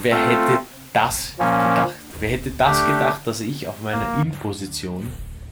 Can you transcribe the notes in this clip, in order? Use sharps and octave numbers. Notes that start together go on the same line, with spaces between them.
A3 C4 F4 A4
A#2 F3 A#3 C#4
A3 D4 G4
A#3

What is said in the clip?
Wer hätte das gedacht? Wer hätte das gedacht, dass ich auf meiner In-Position